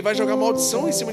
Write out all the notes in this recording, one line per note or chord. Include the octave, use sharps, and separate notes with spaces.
C4
G3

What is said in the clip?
vai jogar maldição em cima